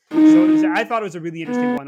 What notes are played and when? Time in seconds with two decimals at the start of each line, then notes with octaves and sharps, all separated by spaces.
0.14 D#4
1.47 B3